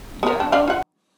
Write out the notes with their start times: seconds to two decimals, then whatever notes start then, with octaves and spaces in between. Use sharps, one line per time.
0.23 B3 A#4
0.40 D4
0.52 D4 F5
0.68 F4 F#5